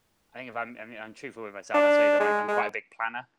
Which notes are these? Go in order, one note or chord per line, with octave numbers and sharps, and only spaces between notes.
D4
G#3
G#3